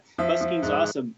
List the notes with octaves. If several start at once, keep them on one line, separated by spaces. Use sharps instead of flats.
F3 E5
F3
G#2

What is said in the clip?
Busking's awesome.